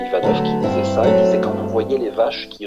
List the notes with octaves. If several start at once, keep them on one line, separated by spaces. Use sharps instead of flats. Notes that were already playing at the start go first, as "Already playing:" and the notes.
Already playing: B3
D3 F#3 A3
G2 C4 E4
F#3 A3
G2